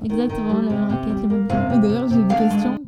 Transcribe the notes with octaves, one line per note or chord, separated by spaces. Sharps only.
D#3
D#3
G3
C3
C3
G3
A#3
C3 F5
C3
C3
C3
D3 F5
G#3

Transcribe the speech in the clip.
Exactement, la même raquette, le même volant. Et d'ailleurs, j'ai une question.